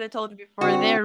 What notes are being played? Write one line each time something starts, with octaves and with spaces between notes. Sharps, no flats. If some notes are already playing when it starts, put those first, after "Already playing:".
D3 C4 F#4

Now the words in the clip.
I told you before, they're